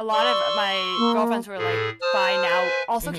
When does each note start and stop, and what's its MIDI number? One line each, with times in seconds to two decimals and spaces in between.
0.13 0.64 74
0.13 1.12 84
0.13 1.12 85
0.13 1.12 88
0.98 1.38 58
1.58 1.90 45
1.58 1.90 68
1.58 1.88 69
2.01 2.82 72
2.01 2.45 81
2.01 2.45 87
2.01 2.45 89
2.45 2.83 71
2.45 2.83 76
2.45 2.83 80